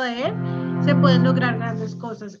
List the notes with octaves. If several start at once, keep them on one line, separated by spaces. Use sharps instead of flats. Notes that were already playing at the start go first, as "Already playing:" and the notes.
C3 F3